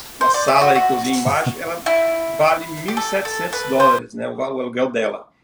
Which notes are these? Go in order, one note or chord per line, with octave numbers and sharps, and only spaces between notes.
C5
D5
E5
F#4
F#4
E4
G4
A4
A4
B4
C5